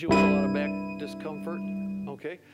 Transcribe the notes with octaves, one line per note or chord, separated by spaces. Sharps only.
C2 G2 E4 D#7